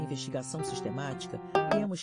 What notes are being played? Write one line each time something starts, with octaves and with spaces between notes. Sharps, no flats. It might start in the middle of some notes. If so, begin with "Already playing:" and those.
Already playing: C3 C4
G4
F#3 F#4
F3 F4
D#3 D#4 G4
C#4 E4